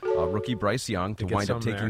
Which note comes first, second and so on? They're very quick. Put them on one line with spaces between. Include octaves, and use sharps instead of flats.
F#4 A4 A5 C#5